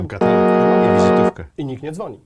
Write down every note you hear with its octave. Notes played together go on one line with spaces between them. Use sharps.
F#3 A#3 F#4 G#4 A#4 D#5